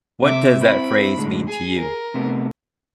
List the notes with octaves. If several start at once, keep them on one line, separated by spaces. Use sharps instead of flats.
C3 E5 D6
C4 E4 B5
A2 D3 G#3
G#4 G#5
A#4
C3 A3 B3